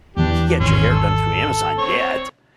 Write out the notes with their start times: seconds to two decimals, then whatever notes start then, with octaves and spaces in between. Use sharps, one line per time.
0.17 E2 E3 D4 G4
0.60 G#1 C#4 C6
0.90 A4
1.79 C4 C#5